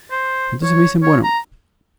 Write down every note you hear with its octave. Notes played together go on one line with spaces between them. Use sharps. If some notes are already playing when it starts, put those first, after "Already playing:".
C5
C#5
C#5
A#5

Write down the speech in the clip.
Entonces me dicen, bueno,